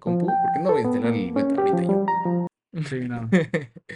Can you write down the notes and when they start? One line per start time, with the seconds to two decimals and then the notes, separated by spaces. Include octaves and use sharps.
0.07 F3
0.28 G5
0.69 A4
0.85 B3
1.04 A#3
1.36 C#4
1.58 G4
1.73 F3
1.89 G3
2.08 A#5
2.25 F3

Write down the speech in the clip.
compu, porque no voy a instalar el beta ahorita yo. Sí, no.